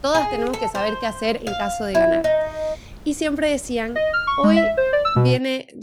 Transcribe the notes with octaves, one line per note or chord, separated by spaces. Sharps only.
G#4
A4
C5
F5
E4
D#4
D#5
F6
C#6
G#3
E5
C5
D5
E6
B2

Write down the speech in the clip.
Todas tenemos que saber qué hacer en caso de ganar. Y siempre decían, hoy viene,